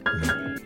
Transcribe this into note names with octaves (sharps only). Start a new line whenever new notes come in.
G#3 F6 G#6
F6 G#6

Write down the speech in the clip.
Non,